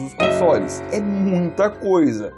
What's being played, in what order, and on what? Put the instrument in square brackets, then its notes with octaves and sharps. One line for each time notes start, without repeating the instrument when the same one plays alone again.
[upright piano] F#1 F#3 [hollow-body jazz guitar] D#5 E5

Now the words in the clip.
os consoles. É muita coisa,